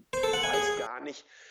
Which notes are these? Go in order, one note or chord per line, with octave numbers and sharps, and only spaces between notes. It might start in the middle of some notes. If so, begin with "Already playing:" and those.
C5
A4
F#5
G#5
G#4